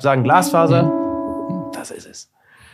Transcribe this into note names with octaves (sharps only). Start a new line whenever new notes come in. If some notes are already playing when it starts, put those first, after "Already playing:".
C#4
D4
C#4
E4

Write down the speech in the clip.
sagen, Glasfaser, das ist es.